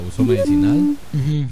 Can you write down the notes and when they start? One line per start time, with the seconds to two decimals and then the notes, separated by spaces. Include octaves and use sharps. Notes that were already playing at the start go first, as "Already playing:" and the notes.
0.18 C4
0.28 F#4
0.37 C#5
0.46 D4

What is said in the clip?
uso medicinal. Ujú.